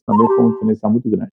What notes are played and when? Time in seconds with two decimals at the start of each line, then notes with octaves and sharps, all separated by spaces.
0.12 A#5
0.17 C6
0.23 A5
0.28 G4